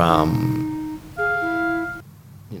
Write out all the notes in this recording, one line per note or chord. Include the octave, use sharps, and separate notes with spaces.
D#4
G#4 F5
E4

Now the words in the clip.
Um, you